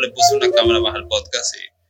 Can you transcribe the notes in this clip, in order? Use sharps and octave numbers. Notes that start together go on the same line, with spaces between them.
F5
G#4
F#4
D5
F4